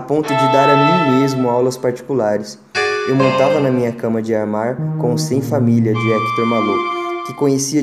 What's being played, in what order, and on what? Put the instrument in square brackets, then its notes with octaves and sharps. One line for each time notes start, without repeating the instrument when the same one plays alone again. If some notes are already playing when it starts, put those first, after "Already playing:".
[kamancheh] A4 E5
[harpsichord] F#4 G#4 D5
[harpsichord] G2 C3 [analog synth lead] C5
[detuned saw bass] D#3
A#2
[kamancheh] C6 D6
[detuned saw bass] F4